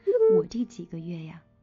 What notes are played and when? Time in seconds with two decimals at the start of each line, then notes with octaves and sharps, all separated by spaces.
0.07 G4
0.13 B4
0.19 A4